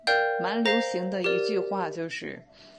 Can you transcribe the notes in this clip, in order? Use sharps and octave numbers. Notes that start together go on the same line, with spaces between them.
A#4 D5 F5 G5 G6
C5 F5 A#5 A#6
G4 A#4 D5